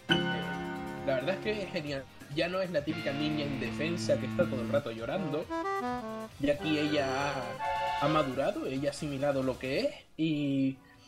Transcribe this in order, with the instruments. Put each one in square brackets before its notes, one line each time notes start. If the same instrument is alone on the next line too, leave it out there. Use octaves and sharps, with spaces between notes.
[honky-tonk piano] C#2 F3 F#6 F#7
[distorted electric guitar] A2 F5
[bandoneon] D#3
E4
G4
B3
A3
[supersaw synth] G2 G4 F#6
[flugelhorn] C5
[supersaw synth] C#5 F5 F#5 [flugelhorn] A5
[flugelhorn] C5